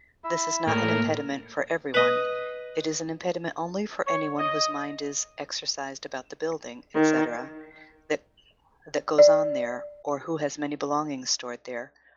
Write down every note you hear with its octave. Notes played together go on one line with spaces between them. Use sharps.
E4 E5
A2 G3 A#3 A4 A#4
B4 D#5
C#5
D#5
D#3
D5